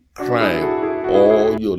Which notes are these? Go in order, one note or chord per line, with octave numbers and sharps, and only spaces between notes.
D4 F#4
E4 G#4
F#4 A4
E4 G#4
F#4
E4 G#4
E4 G#4